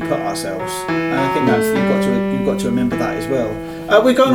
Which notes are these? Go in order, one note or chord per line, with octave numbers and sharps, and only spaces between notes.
E3
F#3
E3
F#3
A3
G3
E3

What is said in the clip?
put ourselves, and I think Mm. that's you've got to you've got to remember that as well. Uh, we're going